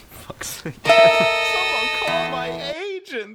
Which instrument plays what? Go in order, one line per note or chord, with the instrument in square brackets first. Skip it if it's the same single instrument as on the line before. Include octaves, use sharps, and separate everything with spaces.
[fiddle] A4 D#5 [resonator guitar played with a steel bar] A#4 E5
[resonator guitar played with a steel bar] E2